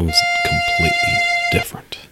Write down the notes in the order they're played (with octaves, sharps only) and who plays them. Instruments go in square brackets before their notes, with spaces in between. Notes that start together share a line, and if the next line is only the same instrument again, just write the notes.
[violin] F5